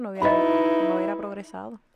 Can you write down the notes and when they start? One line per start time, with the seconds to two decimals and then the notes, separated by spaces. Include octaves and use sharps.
0.22 D#4 E4 F#4 B4 D#5 E5 B5